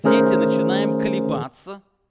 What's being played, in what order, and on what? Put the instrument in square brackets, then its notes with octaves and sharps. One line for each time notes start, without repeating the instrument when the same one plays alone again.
[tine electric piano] D#3 A3 C#4 G#4 A#4 C5